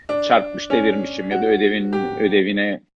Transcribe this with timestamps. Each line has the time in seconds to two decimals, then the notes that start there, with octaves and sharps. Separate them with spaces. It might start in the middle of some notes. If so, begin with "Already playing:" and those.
0.09 D4
0.70 C#4
1.31 F#4
1.93 G4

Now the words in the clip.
çarpmış, devirmişim ya da ödevin ödevine